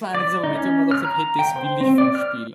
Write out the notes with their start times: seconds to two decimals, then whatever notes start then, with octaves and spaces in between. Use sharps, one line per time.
0.15 D5
0.44 D#4
0.56 C#4
0.91 F6
1.05 A#5
1.39 G5
1.56 C5
1.81 C4
1.98 D5
2.15 F6